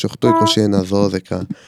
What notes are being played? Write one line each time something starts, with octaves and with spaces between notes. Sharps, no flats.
E4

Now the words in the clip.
28 21 12